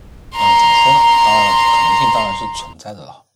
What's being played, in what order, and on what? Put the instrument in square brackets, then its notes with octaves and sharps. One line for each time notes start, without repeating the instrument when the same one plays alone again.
[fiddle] A#5 C6